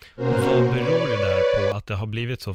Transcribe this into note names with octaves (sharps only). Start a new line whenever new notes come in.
B2 A#3 C#4 F#4 A#4 C5
B4 C#5 D5